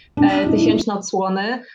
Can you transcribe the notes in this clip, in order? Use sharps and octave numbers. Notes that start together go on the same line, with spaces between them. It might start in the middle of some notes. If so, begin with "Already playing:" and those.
D4
D#4
E4
D#4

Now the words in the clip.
e, tysięczne odsłony?